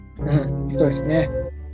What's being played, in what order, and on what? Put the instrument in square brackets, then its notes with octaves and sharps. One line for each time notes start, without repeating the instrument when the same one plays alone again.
[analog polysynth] A#1 C#3
[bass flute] C5